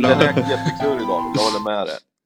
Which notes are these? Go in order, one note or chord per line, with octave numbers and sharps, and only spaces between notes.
A2 F3 C4 F5 A5
B2 B3 E4 E5 G5
G5 B5
A5 C6
A5 C6
A5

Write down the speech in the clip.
men den är jätteklurig David, jag håller med dig.